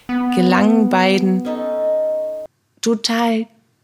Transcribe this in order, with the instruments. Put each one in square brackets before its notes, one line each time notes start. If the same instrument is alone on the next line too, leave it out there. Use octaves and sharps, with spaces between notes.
[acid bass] B3
[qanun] C#4 D#4 A4